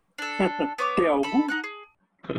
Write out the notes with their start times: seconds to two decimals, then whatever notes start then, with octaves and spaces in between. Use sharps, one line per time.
0.18 D4 A4
0.78 B3 C#5 D6
1.23 A4 B5
1.48 D#4 F#5 F#6
1.64 G#4